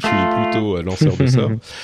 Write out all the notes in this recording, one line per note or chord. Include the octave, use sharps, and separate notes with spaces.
A3 F4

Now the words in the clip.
Je suis plutôt lanceur de sorts.